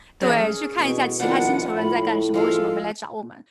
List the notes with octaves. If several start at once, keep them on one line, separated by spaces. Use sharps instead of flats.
C#4 G#4 A#4 D5
A1 B2 C#6 D6
C2 B2 D#3 F3 B3 D4 F4 F#5
A2 B5
F3 G#3 F4 A4 F5